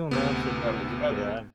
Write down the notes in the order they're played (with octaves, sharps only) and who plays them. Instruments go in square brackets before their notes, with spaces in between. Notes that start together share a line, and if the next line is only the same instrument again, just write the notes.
[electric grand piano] D2 C3 B3